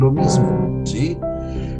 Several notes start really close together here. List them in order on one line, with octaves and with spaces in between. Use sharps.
D#3 D3 B2 F#3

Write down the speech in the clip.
lo mismo, ¿sí?